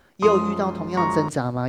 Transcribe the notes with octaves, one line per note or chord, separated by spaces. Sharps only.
F#2 F3 G#3 C6 D#6
F#2 F3 G#3 A#5 C#6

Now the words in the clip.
也有遇到同样挣扎吗？